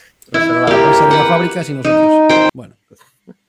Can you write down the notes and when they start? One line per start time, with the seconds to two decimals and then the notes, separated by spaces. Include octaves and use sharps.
0.34 E4
0.67 A#3 G4
1.11 B4 F#5
1.85 D#4
2.29 C5 G5